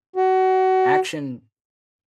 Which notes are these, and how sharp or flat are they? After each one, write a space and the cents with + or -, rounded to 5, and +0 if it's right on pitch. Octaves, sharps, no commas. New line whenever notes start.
F#4 +25